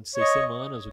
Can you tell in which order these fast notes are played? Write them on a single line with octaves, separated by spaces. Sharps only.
C#5 C#6 D#5